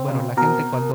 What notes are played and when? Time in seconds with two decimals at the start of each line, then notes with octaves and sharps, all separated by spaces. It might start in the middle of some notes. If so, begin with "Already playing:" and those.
Already playing: C4
0.08 C#3
0.37 B2 A#4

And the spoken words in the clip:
bueno la gente cuando